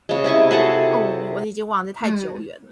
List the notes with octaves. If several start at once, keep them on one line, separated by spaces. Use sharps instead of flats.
C#3 G#3
C3 E4 D#5 C#6
F#4 G#4 A4 F#5